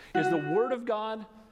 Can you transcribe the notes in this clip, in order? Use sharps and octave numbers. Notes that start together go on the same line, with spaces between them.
F#4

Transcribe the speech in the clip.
Is the Word of God